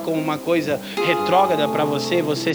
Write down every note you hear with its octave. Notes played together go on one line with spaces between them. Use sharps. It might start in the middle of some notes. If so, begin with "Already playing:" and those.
F4 G#4
A3